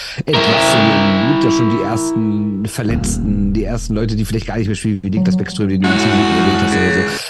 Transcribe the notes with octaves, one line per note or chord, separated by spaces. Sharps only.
E4 A#4
D#1 F2 A#3
F#3
G#3 E4 F#4 C#5
C#3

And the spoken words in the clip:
Entlassungen, gibt ja schon die ersten Verletzten, die ersten Leute, die vielleicht gar nicht mehr spielen, wie Niklas Beckström, den du in zehn Minuten erwähnt hast oder so.